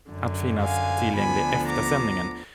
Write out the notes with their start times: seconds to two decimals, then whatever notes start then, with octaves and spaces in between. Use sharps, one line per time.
0.10 F#2 D3 F#3
0.63 F5 G#5
1.15 D2 D3 F3 B3 D4 G#5 B5
1.68 A#5 D6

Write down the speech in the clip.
att finnas tillgänglig efter sändningen.